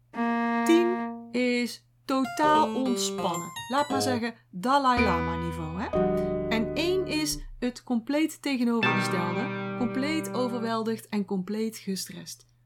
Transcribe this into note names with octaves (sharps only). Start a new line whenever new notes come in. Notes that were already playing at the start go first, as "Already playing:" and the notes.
A#3
F5
D#2
A3
G3
F3
C6
A#5
B5
G#2
E2 B3 D7
D1 D3 F3 G3 F#4 D#5
B2 D#3 G3 A5 G6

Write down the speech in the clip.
10 is totaal ontspannen. Laat maar zeggen Dalai Lama niveau, hè? En één is het compleet tegenovergestelde, compleet overweldigd en compleet gestrest.